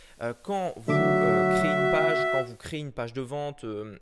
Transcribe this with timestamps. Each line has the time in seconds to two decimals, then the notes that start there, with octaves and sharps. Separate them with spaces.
0.88 D3 F#3 A3 F#4 E5 D6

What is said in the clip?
euh, quand vous euh, créez une page, quand vous créez une page de vente, euh,